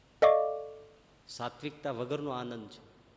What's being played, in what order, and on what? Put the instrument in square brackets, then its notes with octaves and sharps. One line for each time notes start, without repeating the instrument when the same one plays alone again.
[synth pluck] A4 D5 D#5 F5 C#6 D6